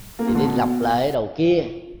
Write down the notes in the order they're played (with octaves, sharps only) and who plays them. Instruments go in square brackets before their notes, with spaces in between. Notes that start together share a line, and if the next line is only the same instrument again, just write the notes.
[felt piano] A#3
A#2
D3
B2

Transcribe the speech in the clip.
thì đi lặp lại đầu kia,